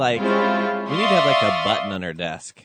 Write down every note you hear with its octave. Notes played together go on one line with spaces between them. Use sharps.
G3 G#3 C4 C#4 E4 F4
D5 E5 F5 C6 C#6 D#6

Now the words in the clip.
like, we need to have like a button on our desk.